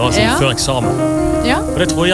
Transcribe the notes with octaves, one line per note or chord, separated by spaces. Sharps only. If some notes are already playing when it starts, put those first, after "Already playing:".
Already playing: F2 C3 D#3 D#4 F4
F4
F4
F2 C3 D#3 F4
D#4
F4
D#4
C4
D#3